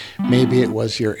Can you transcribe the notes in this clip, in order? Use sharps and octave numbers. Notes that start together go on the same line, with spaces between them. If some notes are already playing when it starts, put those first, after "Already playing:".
G3 B3 E4 F4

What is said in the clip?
Maybe it was your